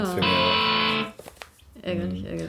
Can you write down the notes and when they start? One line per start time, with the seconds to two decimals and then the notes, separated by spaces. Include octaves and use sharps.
0.22 A3 B4 C5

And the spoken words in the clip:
Deswegen, ja. Ärgerlich, ärgerlich.